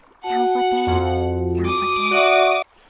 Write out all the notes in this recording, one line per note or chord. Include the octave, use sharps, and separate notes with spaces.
F#4 F#5 A5
F2
D6 D#6
F#4 D5 E5 F#5